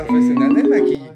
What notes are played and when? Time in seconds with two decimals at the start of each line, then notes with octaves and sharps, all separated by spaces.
0.09 B3
0.37 C#4
0.51 D4
0.65 G#4
0.78 F#4